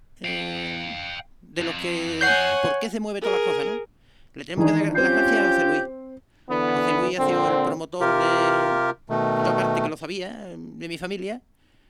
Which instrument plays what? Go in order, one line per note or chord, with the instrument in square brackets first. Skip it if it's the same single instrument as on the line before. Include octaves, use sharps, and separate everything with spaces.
[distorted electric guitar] F5 G5
F2
[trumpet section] C#5 [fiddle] F#5 G#5 [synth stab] G6 C7
[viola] G#4 A#4
[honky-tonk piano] D#3 E3 D4 [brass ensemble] D#4 G#4
[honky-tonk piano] C4 C7 [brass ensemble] C#4 F4 G4 [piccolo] G6
[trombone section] D3 E3 B3
A#2 D3 C4
[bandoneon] C3 F4 G4 A#4
B2 D#3 A3